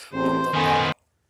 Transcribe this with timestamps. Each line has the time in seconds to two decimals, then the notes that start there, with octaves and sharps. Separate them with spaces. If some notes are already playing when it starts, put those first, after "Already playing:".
0.13 A1 E2 C3 C5
0.54 D#3 B3 C#4 A4 G#5